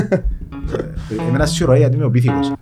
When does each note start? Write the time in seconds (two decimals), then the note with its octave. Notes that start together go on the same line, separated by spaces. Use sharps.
0.31 E3
0.41 D#3
0.52 C#3
0.63 D#3
0.96 D#3
1.19 E3
1.40 E3
1.61 B2
2.28 C#3